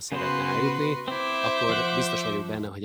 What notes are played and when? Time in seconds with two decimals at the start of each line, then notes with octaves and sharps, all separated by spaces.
0.12 C#3 B3 F#4 B4 C5 C6
1.08 C4 E4 C5 E5 D6
1.69 F3 F#5